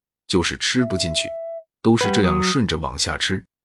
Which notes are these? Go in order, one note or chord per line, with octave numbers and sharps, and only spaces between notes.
E5
G3 B4 F#5
F#3 D#6